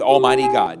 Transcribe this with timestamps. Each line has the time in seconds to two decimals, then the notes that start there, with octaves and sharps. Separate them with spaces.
0.10 G4
0.27 G#5
0.43 G#5